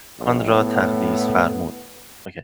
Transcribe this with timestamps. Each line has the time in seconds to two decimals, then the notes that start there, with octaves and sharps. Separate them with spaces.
0.19 A#1
0.54 A2 B3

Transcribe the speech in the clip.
آن را تقدیس فرمود.